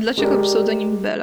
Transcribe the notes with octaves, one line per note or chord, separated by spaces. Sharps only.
G#3 G4 A#4 D5